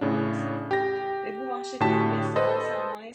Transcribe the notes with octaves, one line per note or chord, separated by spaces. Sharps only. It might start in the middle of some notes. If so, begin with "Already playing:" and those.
A2 C#3 D4
G4 A#6
A2 D3 F#4 G4 A5 B6
A4 B4 C5 D#5